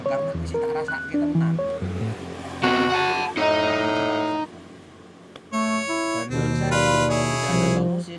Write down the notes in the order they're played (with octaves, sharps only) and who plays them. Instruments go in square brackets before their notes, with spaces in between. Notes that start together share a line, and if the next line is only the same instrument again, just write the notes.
[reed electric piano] C#5
E2
A#4
F#6
D4
E3
C#5
F#2
A2
[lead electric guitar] C3 B3 [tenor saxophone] F#4
[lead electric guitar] F#5 A5
[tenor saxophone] A2 [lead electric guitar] D#4 D#5
[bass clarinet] A3 [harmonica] C#5
[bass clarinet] E4
[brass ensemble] D#2 [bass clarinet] B2 [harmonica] C4
[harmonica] F4 B4 [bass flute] D5
[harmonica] E4 G#4 C#5
[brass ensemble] C2 [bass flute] F3